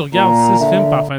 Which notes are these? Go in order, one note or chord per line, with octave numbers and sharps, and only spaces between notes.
A#2 A#5
D3 E5